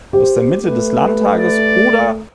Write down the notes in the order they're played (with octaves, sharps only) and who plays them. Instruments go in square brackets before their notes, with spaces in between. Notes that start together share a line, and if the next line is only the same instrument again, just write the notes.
[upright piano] G4 [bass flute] C5
[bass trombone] A3 [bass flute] B4
[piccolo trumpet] D5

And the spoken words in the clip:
aus der Mitte des Landtages oder